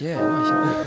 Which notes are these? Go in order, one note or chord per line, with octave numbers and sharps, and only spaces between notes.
F#2 C#3 F#3 C4 D#4
C#2 C3 F3 A3 C4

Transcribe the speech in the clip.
Yeah, nice. You like that?